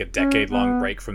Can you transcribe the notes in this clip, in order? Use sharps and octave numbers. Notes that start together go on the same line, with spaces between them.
C#4
B3